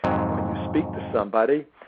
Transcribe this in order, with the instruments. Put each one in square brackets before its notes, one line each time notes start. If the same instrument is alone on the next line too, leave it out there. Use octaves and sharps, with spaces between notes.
[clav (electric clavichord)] F2 G#2 C3 D#3 F#3